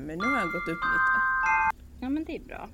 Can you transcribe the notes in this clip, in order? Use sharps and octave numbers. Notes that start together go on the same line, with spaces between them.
D6 F6 C7
C6 D#6 G6
A5 D6 F6 C7 D#7